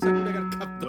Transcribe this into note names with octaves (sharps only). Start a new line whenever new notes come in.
F#3